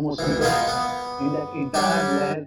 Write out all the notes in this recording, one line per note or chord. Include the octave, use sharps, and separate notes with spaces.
D2 E3
G#3 B3 D#4 F4 G5
B3
F#3 G3 D4 G4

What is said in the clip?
mosquitoes. In that entire Leher